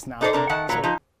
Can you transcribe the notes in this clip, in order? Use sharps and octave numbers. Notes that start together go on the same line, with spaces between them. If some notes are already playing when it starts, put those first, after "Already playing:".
D4 D#4 A4 A#4 C5 D5
C3 D4 A#4
D#3 F#5 A5
A#2 F#3 B4 C#5 A#5
F3 D#4